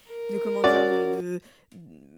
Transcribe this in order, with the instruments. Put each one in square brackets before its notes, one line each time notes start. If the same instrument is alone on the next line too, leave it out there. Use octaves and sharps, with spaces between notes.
[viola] A#4
[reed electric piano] C#4 F#4 [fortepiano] D5